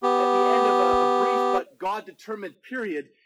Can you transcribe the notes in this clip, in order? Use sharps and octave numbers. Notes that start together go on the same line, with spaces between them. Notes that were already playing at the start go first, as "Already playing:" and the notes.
B3 G4